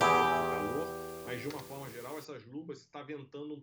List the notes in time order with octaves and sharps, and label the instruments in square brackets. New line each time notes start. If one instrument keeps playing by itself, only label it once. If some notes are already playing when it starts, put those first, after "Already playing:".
[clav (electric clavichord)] E2 E4 G#4 [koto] G4